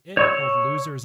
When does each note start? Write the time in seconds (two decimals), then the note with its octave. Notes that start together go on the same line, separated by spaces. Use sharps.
0.17 C#5 C#6 E6